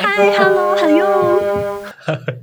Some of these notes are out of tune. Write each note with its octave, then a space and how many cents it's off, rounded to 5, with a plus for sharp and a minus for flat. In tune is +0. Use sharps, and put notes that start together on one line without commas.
G#3 -45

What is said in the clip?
Hi，Hello，很用。